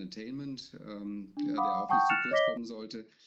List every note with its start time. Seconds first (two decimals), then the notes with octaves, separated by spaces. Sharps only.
1.37 D4
1.57 F5 F#5 B5 D6 D#6
1.89 F#5 G5 A5 C#6 D#6 G6
2.09 F6 F#6 A6 C#7 E7 F7
2.31 C#5 D#5 D6 A#6 B6 G7